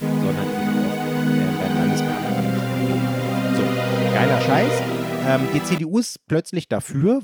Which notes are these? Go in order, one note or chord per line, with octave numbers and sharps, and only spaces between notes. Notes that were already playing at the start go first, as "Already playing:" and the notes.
Already playing: D#3 G#3 B3
F#5
G5
F#5
B2 G3 C4 F5
F5
D#5
B4
A#4
D#5
E3 G3 B3 E5
D5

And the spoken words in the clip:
sondern eben auch äh, beim Landesparlament äh, wählen dürfen. So, geiler Scheiß. Ähm, die CDU ist plötzlich dafür.